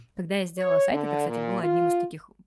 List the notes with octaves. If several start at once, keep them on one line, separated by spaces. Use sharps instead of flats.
C#5
D3
A#2
F4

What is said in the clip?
Когда я сделала сайт, это, кстати, было одним из таких